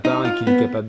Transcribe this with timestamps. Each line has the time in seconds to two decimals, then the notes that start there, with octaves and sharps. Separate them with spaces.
0.05 D#4
0.25 F4
0.47 B3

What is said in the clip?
part et qu'il est capable